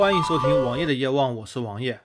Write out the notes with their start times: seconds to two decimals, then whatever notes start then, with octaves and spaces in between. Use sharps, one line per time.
0.02 A5
0.13 D6
0.23 B5
0.33 C#6
0.44 C5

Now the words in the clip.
欢迎收听王爷的夜望，我是王爷。